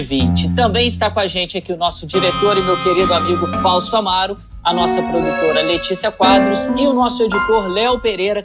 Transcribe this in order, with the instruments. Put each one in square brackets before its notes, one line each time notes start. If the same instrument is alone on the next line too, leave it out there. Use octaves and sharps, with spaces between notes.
[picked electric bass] F2
[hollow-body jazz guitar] F2 C#3 F#3 [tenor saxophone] C4 [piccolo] D#6
[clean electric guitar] F#2 [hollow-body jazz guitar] G3 A#3
[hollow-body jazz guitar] A3 C4 E5
[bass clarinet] A#3 [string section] F#4
[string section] C#5 E6
[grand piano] A3 C4 D5
B3
C6 F6